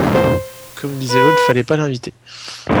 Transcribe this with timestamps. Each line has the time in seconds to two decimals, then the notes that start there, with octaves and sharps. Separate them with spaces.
0.13 C5
1.11 B4